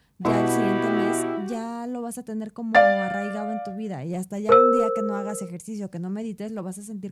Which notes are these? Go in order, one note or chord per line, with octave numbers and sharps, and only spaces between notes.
B2 E4 F#4 G4
D5 F5 A6
A#4 C5 E6